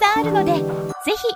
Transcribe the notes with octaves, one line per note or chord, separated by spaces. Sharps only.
D4
E3
G4
G#3
D3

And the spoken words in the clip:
あるので、ぜひ